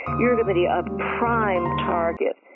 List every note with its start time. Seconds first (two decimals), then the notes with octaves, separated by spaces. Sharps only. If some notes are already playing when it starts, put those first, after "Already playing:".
0.06 D#2 D#6
0.24 D#6
0.46 D#2
0.86 G3
1.26 D#2
1.55 C6
1.65 D#2 A#5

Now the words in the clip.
you're going to be a prime target